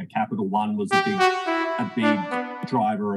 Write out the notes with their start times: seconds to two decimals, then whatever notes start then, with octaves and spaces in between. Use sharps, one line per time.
0.92 G4
1.19 F#4
1.47 E4
2.03 D4
2.32 B3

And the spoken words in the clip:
know, Capital One was a big, a big driver